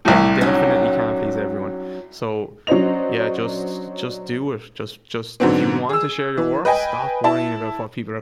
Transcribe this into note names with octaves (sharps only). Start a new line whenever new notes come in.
C2 A2
F#3 C#4 D#4
F#3 C#4 D4 C5 D#5 F7
G#2 D3 F#3 B3 C4
G#4 E6
E3
B4 D#5 G5 G#5
E4 A5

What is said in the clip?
Yeah. You definitely can't please everyone. So yeah, just just do it. Just just if you want to share your work, stop worrying about what people are